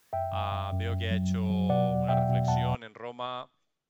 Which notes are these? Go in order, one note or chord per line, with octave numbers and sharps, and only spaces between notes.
F#2 E5 G5
F#2
F#2
F#2
F#2
F#3
F#3
F#3
B2 D5 F#5
E2
B2 E5 G5
B2
E2 F#5 A5